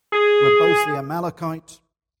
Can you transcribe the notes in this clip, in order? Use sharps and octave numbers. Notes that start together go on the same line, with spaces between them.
G#4